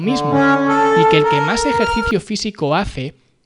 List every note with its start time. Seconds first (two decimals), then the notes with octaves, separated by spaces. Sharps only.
0.04 D3
0.32 C#4
0.68 A4
1.24 A#4
1.80 F6